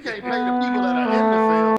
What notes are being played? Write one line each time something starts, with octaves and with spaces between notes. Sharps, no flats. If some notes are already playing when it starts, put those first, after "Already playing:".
B3
A3